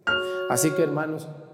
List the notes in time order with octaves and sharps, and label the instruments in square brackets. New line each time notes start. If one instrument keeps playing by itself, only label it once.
[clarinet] F#4 [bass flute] C#5 [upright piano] F6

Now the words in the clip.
Así que hermanos,